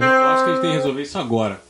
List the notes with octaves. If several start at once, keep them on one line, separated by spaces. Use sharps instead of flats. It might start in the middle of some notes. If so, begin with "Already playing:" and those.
Already playing: C4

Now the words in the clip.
Eu, eu acho que a gente tem que resolver isso agora.